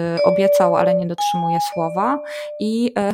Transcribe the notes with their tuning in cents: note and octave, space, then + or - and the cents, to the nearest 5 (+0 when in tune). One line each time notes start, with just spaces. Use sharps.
D5 -20
G#5 -10
D5 +25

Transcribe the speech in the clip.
obiecał, ale nie dotrzymuje słowa i